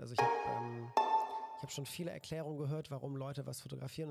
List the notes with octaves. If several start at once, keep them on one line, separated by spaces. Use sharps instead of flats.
A#4 G#5
A5